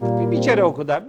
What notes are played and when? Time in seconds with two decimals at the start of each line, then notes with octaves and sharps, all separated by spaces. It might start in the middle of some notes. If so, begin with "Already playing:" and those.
Already playing: A#2 G3 A#3
0.35 C4